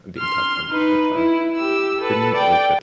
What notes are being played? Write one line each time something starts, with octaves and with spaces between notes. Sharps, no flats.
C6 F6
D#4 B4
E4
G4 E6
A4 B4
D5 G5